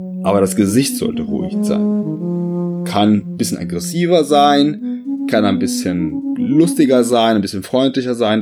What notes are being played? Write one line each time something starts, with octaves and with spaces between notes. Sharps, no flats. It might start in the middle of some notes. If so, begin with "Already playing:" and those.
Already playing: F#3
D#4
C#4
B3
A#3
A#3
G#3
F#3
G#3
D#3
F3
F#3
F3
F3
F3
G#3
B3
C#4
C#4
B3
C#4
D#4
C#4
C#4
B3
D#4
C#4
B3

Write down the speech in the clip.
aber das Gesicht sollte ruhig sein. Kann ein bisschen aggressiver sein, kann ein bisschen lustiger sein, ein bisschen freundlicher sein.